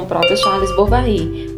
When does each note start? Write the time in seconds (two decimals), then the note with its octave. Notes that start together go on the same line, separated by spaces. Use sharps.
0.23 C5
0.43 D6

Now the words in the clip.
o próprio Charles Bovary,